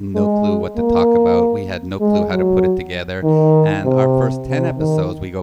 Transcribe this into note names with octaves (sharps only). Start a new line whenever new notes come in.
G#3
A#3
G#3
F#3
D#3
C3
C3
D#3